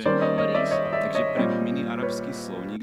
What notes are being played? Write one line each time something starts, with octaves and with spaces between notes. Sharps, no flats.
D#3 G3 A#3 C#4 C5 D5
C#5 D#5
C#5 D#5
D5 E5
C#5 D#5
D#5
D5 E5
C#5 D#5
A#2 G3 C4 C#5 D#5
B4 C#5